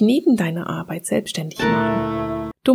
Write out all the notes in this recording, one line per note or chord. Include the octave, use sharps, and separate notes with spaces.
D2 A#2 A3 E4 A#4 F#5 A5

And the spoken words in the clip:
neben deiner Arbeit selbstständig machen. Du